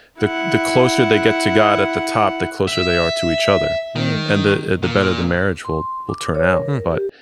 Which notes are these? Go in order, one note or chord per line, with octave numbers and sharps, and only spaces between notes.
E4 F#5
E5
D#3
A#2
C6
D6
C#5
A#4
G4